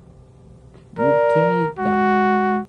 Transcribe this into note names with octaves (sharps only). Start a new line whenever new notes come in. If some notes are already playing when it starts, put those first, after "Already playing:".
A#4 D5
G#3 F#4